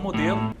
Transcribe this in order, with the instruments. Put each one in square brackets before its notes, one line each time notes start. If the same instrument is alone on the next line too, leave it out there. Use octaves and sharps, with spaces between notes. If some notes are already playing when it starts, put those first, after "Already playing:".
[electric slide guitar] A2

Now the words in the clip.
modelo,